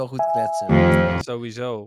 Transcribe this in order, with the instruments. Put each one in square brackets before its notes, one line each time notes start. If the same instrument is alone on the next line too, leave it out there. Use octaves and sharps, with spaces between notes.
[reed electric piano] E5 G#5
[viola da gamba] F2 F3 [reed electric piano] D#3 A3 G4